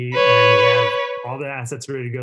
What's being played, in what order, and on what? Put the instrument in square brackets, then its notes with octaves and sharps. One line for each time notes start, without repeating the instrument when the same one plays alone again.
[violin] B4 C#5